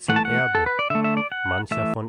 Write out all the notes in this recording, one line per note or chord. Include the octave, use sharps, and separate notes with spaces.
E3 A3 F#5
A5
F#5
A4
B4
D5
D3 A3 E5
E5
D5
F#5
E3 A3 E5